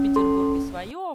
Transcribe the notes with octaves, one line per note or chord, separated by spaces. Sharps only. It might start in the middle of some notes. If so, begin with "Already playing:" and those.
Already playing: C#4
A4 C6